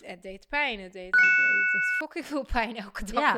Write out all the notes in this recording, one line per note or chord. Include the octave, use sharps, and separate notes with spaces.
F#6 C#7 E7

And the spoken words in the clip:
deed, het deed pijn. Het deed, het deed, het deed fucking veel pijn elke dag Ja.